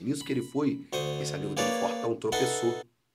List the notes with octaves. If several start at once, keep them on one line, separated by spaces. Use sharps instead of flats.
B5
D2 C5 C#6 D#6
A#3 G#4 B4 C#5 D5
D#4 A4 B4 E5 F#5 C6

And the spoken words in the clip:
Nisso que ele foi, esse amigo dele fortão tropeçou